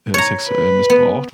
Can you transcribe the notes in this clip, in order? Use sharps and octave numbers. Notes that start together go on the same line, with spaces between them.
C#5 A#5
B4
B3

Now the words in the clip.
äh, sexuell missbraucht,